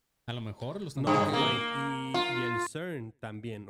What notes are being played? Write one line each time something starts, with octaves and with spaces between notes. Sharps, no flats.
G2
A#3
F4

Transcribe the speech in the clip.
A lo mejor los están No, güey. Y, y el CERN también.